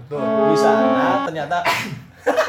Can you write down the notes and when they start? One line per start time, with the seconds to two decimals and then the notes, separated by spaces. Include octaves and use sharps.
0.16 A3 C#4
0.36 G#4
0.56 A3
0.77 C4
0.98 B2